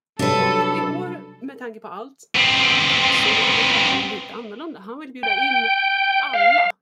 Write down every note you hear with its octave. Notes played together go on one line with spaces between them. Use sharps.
C3 F#3 G3 D4 A4 B4
B3 C4
G5
F5